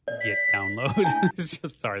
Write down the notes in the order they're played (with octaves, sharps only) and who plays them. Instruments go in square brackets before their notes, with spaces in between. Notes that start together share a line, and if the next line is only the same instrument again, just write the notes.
[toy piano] D5
[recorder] B6
G#5
[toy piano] D4 E4 G#5 [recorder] G6